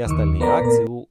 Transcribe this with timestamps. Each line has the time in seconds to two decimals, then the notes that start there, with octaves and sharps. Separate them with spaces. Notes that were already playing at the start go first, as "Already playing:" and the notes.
0.06 D#2 D#3 C#6
0.40 B3 A#4 B4 D5 A#5
0.61 A#2 A#4